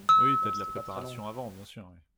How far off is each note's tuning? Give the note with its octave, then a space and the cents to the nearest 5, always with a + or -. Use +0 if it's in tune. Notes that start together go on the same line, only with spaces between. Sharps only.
E6 -30